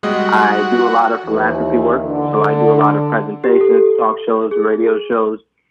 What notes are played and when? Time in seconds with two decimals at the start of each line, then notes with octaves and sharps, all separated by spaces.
0.03 G3 G#3 F#4 D#5
1.26 D#2 E3
2.05 D3
3.44 G4
3.61 A4
4.51 G#4